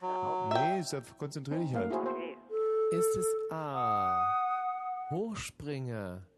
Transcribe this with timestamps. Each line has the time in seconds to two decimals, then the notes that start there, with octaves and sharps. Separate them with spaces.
0.02 F#3
0.51 E5 G5
1.51 C4 D#4
1.73 A3 A#3 F5
1.90 E4 F#4 G#4 C5
2.03 B3 C5
2.51 A4
3.74 F#5 D#6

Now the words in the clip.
Hör auf. Nee, konzentrier dich halt. Okay. Ist es A. Hochspringer